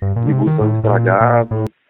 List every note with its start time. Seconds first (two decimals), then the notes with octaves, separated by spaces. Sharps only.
0.02 G2
0.16 A#2
0.27 D3
0.32 C3
0.47 D#3
0.61 A2
0.84 A2
0.91 A#2
1.21 A#2
1.51 A2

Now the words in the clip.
e busão estragava,